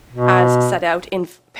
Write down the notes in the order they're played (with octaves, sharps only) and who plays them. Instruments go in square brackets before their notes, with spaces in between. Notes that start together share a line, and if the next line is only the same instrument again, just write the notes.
[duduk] B2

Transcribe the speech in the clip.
as set out in,